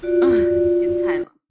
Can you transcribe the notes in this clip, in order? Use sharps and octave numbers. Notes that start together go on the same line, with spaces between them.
F4 F#4 D5